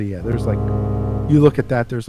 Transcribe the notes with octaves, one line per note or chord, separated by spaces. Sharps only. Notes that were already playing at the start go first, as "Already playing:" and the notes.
C2 G#2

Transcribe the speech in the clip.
yeah, there's like, you look at that. There's